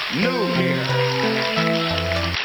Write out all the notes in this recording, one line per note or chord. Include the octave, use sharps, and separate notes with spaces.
F3 C5
C3
C3 B4
A3
E3 E5
F2
D5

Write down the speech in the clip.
"New here."